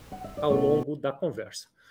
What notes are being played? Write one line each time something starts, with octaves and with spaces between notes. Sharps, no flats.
F#5
E5
D5
B2 A3 E4 C#5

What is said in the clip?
ao longo da conversa.